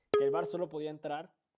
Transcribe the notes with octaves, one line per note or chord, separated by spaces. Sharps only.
G#4